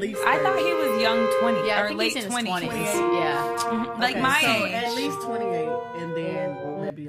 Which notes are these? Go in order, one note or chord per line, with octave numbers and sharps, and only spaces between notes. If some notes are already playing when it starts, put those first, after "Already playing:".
G#4 A4 C5
A#3
F4
A#4
G4
A#3
B4
F#3
G5
D3
G3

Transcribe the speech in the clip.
least I thought he was young twenty Yeah, I or think late he's in his twenties, 20s. 28. Yeah. like Okay, my so age. at least 28, and then maybe